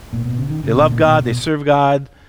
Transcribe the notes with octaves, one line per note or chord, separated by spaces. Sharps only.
A#2
B2
C#3
D#3
C#3
B2
A#2
B2
B2